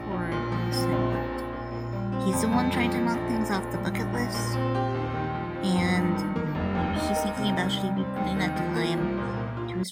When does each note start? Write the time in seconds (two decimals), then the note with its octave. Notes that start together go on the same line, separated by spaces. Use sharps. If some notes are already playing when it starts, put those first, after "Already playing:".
Already playing: A#1 F3
0.11 A#1
0.32 A#2
0.52 F3
0.72 C4
0.92 A#1
1.12 A#2
1.31 C4
1.53 A#2
1.72 A#2
1.92 G3
2.12 C4
2.32 F2
2.52 F2
2.73 F3
2.93 F3
3.14 A#1
3.33 A#1
3.54 A#2
3.73 G3
3.94 A#1
4.13 A#1
4.34 A#2
4.53 C4
4.75 G4
4.94 D#2
5.14 D#3
5.34 F3
5.54 C4
5.75 G1
5.95 G2
6.15 D#3
6.36 A#3
6.55 F1
6.75 D#2
6.96 D#4
7.16 A#4
7.36 C3
7.56 G3
7.75 G3
7.96 C4
8.16 D#2
8.36 D#3
8.56 F3
8.76 A#3
8.97 C2
9.17 A#2
9.37 A#3
9.57 F4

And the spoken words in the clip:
for his time left. He's the one trying to knock things off the bucket list. And, you know, maybe he's thinking about should he be putting that time to his